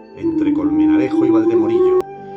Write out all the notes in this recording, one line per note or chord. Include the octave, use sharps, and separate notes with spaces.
E4
D#4
D4
D#4
D4
D#4
E4
E4
F4
F#4
E4
F4
F#4